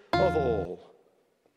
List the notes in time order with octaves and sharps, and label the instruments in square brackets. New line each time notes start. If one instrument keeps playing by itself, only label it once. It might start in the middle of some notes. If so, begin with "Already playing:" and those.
[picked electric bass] E2 D3 F3 [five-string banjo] F4